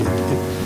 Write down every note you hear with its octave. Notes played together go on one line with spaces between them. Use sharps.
F#2 F#3 A#3